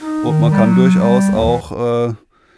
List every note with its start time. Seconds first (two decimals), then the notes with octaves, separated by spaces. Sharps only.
0.01 D#4
0.26 D#3
0.51 G3
0.65 F#3
0.98 G3
1.32 D#2
1.46 E3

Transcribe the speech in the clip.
Und man kann durchaus auch äh,